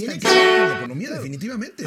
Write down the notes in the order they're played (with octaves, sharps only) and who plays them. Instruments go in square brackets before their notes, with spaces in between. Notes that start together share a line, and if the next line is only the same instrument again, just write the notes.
[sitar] A3 F#4